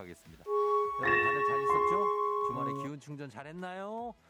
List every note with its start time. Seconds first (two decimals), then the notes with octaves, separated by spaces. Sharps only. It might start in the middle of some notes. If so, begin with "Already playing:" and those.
0.47 G#4 C#6
1.03 G#4 A6 A#6 E7
1.69 C6
2.53 C#3